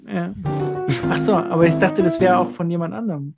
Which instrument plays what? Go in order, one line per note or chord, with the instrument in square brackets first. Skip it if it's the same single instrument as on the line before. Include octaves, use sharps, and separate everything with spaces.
[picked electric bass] D3 F3 A3 D4 [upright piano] G4
[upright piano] F#4
F#4
F4
[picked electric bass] D#3 G#3 C4 [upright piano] F4
[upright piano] F4
[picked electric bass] D#3 G#3 C4 [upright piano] E4
[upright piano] D#4
E4
[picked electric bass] A#2 G3 B3 D4 [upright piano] F4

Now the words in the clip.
Ja. Ach so, aber ich dachte, das wäre auch von jemand anderem.